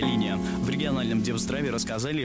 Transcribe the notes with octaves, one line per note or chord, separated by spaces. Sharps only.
F#3 A3 C4 F4 G#4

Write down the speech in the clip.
линия. В региональном Депздраве рассказали,